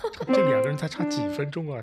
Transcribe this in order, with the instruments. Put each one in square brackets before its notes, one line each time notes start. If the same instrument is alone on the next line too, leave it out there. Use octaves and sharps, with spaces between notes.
[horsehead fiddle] C4
D4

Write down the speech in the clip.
这两个人才差几分钟啊？